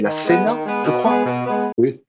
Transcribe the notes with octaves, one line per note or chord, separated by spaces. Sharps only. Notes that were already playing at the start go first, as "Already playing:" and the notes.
D#3
G#3 B3
D#3
G#3 B3
B2
G#3 B3
B2
G#3 B3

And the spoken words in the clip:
la Sénat, je crois. Oui.